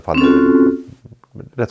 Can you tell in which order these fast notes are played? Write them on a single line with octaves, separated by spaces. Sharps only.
C4 C#4 A4 F4 F#4